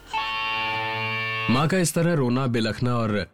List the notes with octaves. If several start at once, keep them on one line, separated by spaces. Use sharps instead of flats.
A4 C#5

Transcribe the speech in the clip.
माँ का इस तरह रोना, बिलखना और